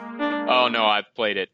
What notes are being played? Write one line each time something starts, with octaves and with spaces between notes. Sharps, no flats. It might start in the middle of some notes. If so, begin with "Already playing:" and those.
Already playing: G#3 A#3
D4
A3 B3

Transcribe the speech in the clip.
Oh no, I've played it.